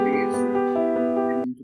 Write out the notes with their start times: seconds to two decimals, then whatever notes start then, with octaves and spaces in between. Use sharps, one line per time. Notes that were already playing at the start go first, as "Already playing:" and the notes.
Already playing: G#3 B3 G4
0.13 G4
0.34 B3
0.55 G4
0.76 E4
0.96 B3
1.17 G4